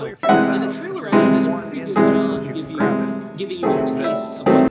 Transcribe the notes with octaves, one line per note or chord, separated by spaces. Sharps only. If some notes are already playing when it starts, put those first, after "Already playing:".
E5
C3 E3 G#3 F#5
C3 E3 G#3
C3 E3 G#3 G#4
C3 E3 G#3
C3 D#3 F#3 A3 C4 G#4
E5
C3 D#3 F#3 A3 C4